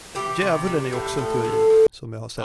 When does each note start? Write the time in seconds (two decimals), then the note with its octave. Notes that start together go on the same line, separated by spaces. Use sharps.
0.15 E3 G4
0.41 C3
0.67 G3
0.93 A2
1.18 F3 A4
1.44 D3
1.70 F3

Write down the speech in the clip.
djävulen är ju också en teori som jag har sett.